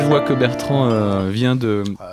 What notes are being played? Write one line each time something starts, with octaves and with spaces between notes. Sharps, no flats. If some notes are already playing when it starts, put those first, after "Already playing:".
Already playing: A#2 A#3 D4 E4 D5 E5 F5
D4 D5
A#2
A#2